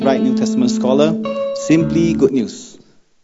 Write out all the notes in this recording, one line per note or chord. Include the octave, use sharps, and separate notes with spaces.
A3
C#5
D2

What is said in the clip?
Wright, New Testament scholar, Simply Good News.